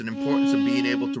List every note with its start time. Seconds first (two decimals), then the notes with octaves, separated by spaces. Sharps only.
0.15 C#4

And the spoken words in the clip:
and importance of being able to